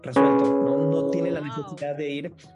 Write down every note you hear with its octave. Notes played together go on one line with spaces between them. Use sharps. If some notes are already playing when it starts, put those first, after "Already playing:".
C#4 G#4 B4 C#5